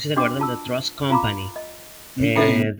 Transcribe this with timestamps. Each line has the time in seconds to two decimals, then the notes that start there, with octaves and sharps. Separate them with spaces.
0.16 D4 F#4 D#5 G5 C6 D6
0.39 F4 A5 E6
1.10 F4 F5 A#5 B5 D6
1.56 D#5
2.35 C#4 E4 F4 A4 E5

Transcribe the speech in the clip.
si se acuerdan, de Trust Company, The